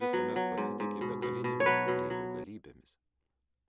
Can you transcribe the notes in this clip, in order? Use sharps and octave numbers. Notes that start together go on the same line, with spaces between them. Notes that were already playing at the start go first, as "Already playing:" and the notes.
Already playing: B3 B4
F#3
F#3
G#2
G#2
B2
B2
B2
C#5
F#3 B4
B2
F#3